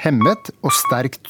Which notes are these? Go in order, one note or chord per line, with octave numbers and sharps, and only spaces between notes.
C#6
D6
C#6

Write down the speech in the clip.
hemmet og sterkt